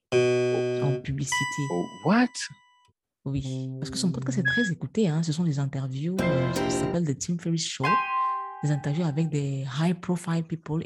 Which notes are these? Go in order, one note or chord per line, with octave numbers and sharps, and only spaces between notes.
B2
B5
C3
G#6
F1 A#2 C4 E4 F4 C5 G6 C7
A#1 C4 G4 A#4
G4 G#5 C6